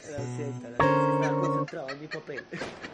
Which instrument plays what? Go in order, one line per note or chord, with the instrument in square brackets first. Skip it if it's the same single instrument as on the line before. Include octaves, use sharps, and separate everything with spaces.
[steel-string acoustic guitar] B2
[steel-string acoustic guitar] D3 C#4 C5 [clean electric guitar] A#4 C#5